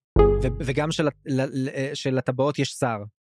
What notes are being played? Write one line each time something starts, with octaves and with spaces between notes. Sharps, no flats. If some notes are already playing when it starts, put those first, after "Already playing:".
G1 G#4